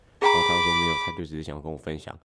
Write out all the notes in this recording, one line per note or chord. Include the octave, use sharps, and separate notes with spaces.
G#4 G5 A#5 B5 D6